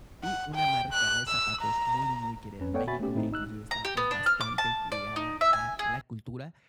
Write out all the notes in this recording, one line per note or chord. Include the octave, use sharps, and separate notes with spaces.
F#5
G5
F#6
E6
A#5
F2 C#4 B4
B3 A4 C#5 D5 F#5 G5
F#4 E5 G#5 B5 A6
A3 B3 C#4 G4
A2 A3 C4 D#4
G#1 D#4 E6 F#6
A#5
G4
B3
D4
F6
D6
A5
D5
D#4
E5
G#5
G#4